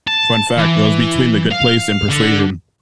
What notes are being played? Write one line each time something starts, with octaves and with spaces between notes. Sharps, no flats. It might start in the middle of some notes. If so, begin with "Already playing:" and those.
A5
E3
F5
D3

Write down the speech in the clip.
fun fact: it was between The Good Place and Persuasion.